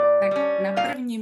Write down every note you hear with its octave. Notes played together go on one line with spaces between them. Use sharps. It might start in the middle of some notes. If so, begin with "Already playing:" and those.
Already playing: A#2 D5
G3 C#4
A#2 F5